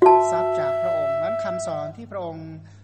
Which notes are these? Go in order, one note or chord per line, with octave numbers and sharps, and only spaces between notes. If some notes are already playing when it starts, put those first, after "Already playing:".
F#4 E5 A5